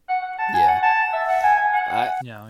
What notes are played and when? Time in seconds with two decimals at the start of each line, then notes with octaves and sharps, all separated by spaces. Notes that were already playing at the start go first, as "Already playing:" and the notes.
0.09 F#5
0.23 F#5
0.39 A5
0.54 G#5
0.68 F#5
0.83 A5
1.13 E5
1.29 F#5
1.44 G#5
1.57 G#5
1.73 F#5